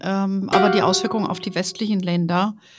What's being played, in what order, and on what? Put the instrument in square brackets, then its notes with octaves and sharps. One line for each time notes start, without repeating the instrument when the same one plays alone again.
[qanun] F#4 G4 F5 F#5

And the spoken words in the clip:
Ähm, aber die Auswirkungen auf die westlichen Länder